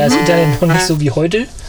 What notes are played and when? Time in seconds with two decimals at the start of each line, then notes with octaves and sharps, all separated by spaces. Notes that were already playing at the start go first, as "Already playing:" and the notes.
0.10 D3
0.69 E3
0.74 F#3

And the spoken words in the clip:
ja das Internet noch nicht so wie heute.